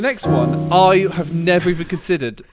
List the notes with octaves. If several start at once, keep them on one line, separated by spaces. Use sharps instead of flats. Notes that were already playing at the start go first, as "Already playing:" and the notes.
F#2 D#3 F4 C#5 G5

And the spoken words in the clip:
next one I have never even considered,